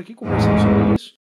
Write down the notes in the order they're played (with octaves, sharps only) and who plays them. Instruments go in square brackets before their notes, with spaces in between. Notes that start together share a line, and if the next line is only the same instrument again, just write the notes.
[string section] A1 E2 G#2